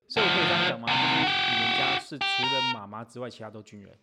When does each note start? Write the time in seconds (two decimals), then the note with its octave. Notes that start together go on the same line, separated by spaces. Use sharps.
0.17 D2 F3
0.87 D2 C3
1.23 F#4 G4
2.21 G4
2.44 A#4